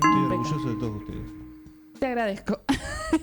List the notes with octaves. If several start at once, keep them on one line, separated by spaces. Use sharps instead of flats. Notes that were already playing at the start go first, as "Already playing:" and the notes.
D#4 C6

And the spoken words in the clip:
Estoy impecable. orgulloso de todos ustedes. Te agradezco.